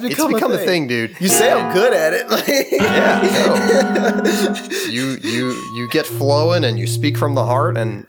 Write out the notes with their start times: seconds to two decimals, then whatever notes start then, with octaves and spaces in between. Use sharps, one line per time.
1.29 A#3 F#4 G#4 B4
2.80 G3 G#3 A#3 B3 F#4
5.41 C#6
6.09 A#2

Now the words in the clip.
be- become a it's become a thing. thing, dude. You say I'm good at it. Like, Yeah, no. You you you get flowing and you speak from the heart, and